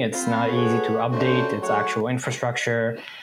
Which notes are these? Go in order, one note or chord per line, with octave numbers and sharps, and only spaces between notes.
C4 F4 B5
F#4 G#4 A4 B4 C#5 F#5
A3 C#4 D4 F#4 A#4 C5
F#3 A3 G#4 C#5 F#5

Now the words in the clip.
It's not easy to update its actual infrastructure.